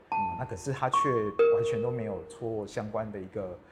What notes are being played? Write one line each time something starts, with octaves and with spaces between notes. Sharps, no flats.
A5
C#6
A#4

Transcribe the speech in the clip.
嗯、啊，那可是他却完全都没有做相关的一个